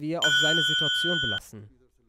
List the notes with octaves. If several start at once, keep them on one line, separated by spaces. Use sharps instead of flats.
F#6 G7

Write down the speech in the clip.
wir auf seine Situation belassen,